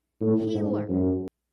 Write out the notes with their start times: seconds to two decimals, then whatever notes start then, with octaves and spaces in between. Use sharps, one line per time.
0.21 A2
0.54 G#2
0.89 F#2